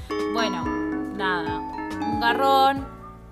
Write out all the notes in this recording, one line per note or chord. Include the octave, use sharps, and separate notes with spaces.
D#4 G#4 C#6
B3 B5
D#4 G#4
C4
D#4 G#4
C4 A5
D#4 G#4 A#5
D4 G#5
F#4 A4